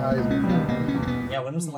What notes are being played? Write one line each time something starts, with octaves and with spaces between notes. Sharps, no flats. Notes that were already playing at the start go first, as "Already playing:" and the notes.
Already playing: B2
A#3
C#2
C#4
G3
B3
B2 A#3
C#4
E2
A#3
B3